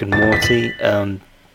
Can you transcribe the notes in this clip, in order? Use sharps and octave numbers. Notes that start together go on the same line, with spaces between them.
A6
A6
B6
F#7